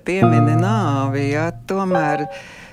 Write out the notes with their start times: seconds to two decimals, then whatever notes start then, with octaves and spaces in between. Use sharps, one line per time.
0.22 A#2 F5 D#6
1.91 C#5 G5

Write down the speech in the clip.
piemini nāvi, ja? tomēr